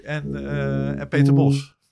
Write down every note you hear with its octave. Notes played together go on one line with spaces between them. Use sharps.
C#2
C#3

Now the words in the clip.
en, eh, en Peter Bos.